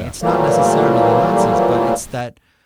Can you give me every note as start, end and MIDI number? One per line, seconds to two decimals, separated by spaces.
0.22 1.94 46
0.22 1.94 52
0.22 1.94 54
0.22 1.94 55
0.22 1.94 57
0.22 1.94 58